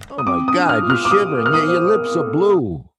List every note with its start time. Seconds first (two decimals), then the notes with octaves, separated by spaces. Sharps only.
0.18 D#6
0.26 C4 D6
0.48 D#6
0.55 D4
0.69 F6
0.83 F4
0.90 F6
1.05 D6
1.11 G4 D#6
1.39 A#4
1.46 F6
1.54 D#6
1.68 C5
1.96 A#4
2.19 A#4
2.24 A4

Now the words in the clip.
Oh my God, you're shivering. Your your lips are blue.